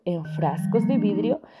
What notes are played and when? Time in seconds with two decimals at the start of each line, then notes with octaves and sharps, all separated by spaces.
0.25 D#3
0.41 F3
0.59 G3
0.75 A#3
0.92 D4
1.09 D#4